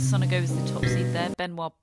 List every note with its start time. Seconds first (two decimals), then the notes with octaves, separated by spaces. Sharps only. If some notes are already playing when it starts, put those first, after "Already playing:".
Already playing: C3
0.14 G2
0.49 D#3 G3 C4 D#4
0.82 G2 B2
1.16 D#3 G3 C4 D#4